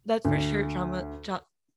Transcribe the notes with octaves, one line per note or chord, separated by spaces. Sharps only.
D2